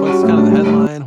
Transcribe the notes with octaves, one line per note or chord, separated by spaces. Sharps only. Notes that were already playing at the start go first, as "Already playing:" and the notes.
Already playing: G3 C#4
F#4
A2
D4
G3
A2